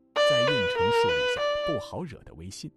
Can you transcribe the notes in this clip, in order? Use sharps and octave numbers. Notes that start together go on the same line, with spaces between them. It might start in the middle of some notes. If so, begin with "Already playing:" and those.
D5
B4
A#4
B4
D5